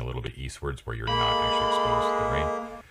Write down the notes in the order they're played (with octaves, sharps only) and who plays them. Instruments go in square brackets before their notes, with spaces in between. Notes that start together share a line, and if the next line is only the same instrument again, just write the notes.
[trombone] G#3 [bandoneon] A#3 [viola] A4 [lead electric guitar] B5